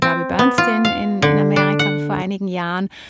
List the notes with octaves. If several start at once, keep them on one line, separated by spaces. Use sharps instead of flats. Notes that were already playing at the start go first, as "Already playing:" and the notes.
C4
B3
F4
F5
D3
D4
F#5